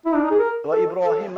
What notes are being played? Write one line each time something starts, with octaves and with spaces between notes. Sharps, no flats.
E4
D4
D#4
G#4
A#4
A4
A4